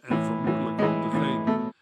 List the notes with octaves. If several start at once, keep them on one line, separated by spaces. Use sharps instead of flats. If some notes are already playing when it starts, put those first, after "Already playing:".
A2 E3
A2 E3
A2 E3 G#3
A2 E3
B2 A3